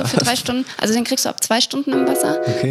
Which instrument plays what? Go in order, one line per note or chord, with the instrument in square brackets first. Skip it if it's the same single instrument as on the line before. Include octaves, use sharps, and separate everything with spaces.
[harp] F4 F#4 G#4 B4 D#5